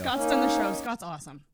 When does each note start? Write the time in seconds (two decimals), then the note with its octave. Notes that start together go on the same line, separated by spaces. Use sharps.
0.12 C#4
0.16 A#3
0.19 D#4